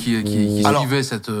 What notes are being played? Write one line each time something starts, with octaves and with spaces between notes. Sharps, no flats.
G#2